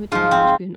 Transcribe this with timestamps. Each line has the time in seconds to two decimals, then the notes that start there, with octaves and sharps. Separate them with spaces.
0.12 G#2 F3 F4
0.31 C4